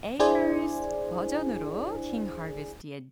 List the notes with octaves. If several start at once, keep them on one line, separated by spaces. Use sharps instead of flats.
D4 E4 G#4 C5 D5 G#5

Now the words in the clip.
Akers 버전으로 King Harvest의